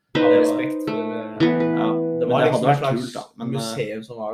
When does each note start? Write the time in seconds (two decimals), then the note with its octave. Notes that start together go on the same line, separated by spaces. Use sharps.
0.15 D#4 B4 C5
0.87 A3
1.40 E3 B3
1.60 B4